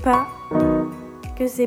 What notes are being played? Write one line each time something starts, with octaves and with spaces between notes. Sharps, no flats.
C#6
D#3 F#3 B3 D#4